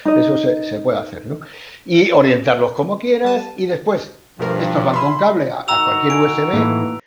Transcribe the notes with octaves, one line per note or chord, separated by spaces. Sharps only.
D#4 D#5
G3 A5 D#7
G2 B2 F3 A3 A#4
E5 F5 G#5 B5 C6
D#3 F#4 A#5 E6 F7
G#5 D7
A2 E3 A#3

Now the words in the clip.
Eso se, se puede hacer, ¿no? Y orientarlos como quieras y después, estos van con cable a, cualquier USB.